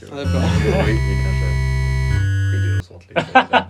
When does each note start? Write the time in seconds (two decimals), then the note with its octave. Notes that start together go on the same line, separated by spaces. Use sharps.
0.24 F2 F3
0.55 D2 D3
0.86 C2 C3
2.11 G2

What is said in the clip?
Kul. Ja, det är bra. Vi, vi, vi kanske skiljer oss åt lite.